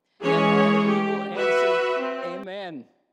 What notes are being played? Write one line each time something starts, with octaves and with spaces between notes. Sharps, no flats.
E3 G#3 C#4 G#4 C#5
G4
F#4 B4 E5
C4